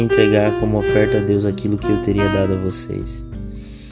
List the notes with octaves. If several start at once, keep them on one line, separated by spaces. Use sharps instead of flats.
G4
F4
G4
F4
D#4